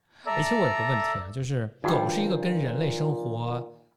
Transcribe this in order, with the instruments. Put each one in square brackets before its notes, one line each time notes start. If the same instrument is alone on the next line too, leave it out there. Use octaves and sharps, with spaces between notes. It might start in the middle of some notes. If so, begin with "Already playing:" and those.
[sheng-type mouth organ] A4 D5 E5 A#5
[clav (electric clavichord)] G2 [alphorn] A#2 [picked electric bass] D#3 F3 [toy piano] D#4 F#4 G5